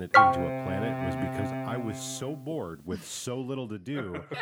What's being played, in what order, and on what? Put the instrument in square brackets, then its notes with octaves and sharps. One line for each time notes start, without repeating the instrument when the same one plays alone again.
[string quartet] C3 [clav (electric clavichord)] C5 G5 [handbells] C#6 F6 B6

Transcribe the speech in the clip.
it into a planet was because I was so bored with so little to do.